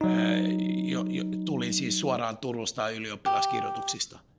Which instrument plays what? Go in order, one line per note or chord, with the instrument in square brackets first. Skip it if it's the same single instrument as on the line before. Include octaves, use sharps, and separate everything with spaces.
[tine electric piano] F#3 D#4
[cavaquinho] G4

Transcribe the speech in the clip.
Jo, jo, tulin siis suoraan Turusta ylioppilaskirjoituksista.